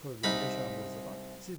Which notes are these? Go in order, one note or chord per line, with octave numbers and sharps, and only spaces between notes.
C2 D#4 B5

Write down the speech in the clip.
problemi yaşandığı zaman siz